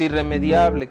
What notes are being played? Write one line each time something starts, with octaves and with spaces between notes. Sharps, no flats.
C#2
B2 F#3 C#4
C#2 A4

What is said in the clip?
irremediable